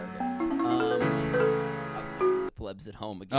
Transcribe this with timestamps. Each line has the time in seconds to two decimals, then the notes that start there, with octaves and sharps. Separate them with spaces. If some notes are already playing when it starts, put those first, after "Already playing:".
Already playing: F#2 F#3 A3
0.20 B3
0.40 E4
0.51 C#4
0.60 E4
0.71 E4
0.80 A4
0.91 B4
1.00 C#2 C#3 E3 A3
1.34 B4
1.40 A4
2.21 F#4